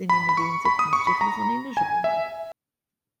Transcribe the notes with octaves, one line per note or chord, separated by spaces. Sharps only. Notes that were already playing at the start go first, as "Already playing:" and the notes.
B5
B5
C#6
B5
D#6
C#6
B5
A#5
G#5
E5